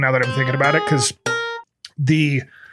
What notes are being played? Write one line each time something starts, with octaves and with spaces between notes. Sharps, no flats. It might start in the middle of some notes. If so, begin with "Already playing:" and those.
C4
G#4
A#4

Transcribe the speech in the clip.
now that I'm thinking about it because the